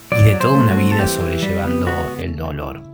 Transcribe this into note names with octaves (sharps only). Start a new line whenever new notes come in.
F#3 D5
F#3
C5
A3
F#4
C4
A4
E3 G4
E3
G3
B3
B3 F#4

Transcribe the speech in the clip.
Y de toda una vida sobrellevando el dolor.